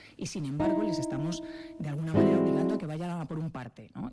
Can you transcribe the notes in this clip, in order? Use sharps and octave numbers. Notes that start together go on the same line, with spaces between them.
D#4 E4
G3 G#3 C4 E4 F#4